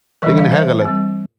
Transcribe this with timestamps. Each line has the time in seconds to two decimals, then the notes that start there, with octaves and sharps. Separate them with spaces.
0.22 E3 G3 D4 A#4 D5
0.38 D5 F5
0.52 C5 E5
0.81 G3 C4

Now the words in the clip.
لیکن ہے غلط۔